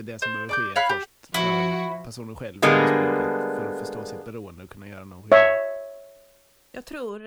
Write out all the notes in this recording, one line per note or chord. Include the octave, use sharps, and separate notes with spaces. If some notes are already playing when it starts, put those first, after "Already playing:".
C5
D5 D6 G6
C#5 F5 B5 F#6
G4
F3 E4 F#4
D3 G3 G#3 A#3 B3
C#5 E5